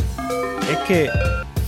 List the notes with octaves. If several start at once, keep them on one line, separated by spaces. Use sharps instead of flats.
C4
B4
G4
D4
F5
D#7
D5
C5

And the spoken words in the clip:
Es que